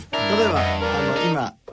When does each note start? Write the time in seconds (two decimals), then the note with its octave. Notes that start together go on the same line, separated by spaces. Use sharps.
0.14 D4 E4 A#4
0.56 G2 D#5 E5 F#5
0.82 D4 A#4
1.16 D#4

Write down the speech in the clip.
しれない例えば、あの今